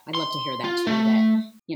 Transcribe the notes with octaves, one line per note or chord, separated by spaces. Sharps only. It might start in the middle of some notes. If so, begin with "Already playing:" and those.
C6
F4
A3